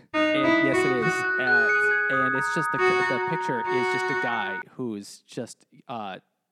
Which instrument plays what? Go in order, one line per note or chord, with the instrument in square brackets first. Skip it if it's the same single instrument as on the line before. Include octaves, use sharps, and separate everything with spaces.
[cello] D#4 [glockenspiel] F#6
[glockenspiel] D#6
[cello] E4
[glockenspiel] D#6
[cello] F#4
[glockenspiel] D#6
[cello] F#4 [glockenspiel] F#6
[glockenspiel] F#6
[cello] G#4 [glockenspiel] F#6
[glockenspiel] C#7
G#6
D#6
A#5
D#6
[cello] F#4 [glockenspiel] D#6
[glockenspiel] A#5
A#5
A#5
[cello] F#4 [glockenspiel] C#7
[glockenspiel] F#6
F#6
C#7